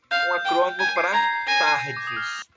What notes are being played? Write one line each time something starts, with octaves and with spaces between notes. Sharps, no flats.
F5 G6
G5
G#5 G#6
C7
A#5
G#5 A#6
D6
D#6
F6